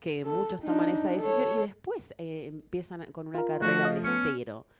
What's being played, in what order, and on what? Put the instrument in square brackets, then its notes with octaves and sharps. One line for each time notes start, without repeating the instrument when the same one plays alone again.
[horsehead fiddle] A4
D4 D#4
A4 C#5
[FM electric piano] F4 A#4
[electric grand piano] F3 A3 [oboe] F#4
[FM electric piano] D#5 F5
[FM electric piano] B3 C#7 [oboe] C#4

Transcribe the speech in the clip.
que muchos toman esa decisión y después eh, empiezan con una carrera de cero.